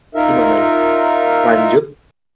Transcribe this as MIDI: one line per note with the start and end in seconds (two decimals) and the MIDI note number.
0.15 1.74 63
0.15 1.74 65
0.15 1.74 70
0.15 1.74 76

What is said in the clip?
gimana nih? Lanjut.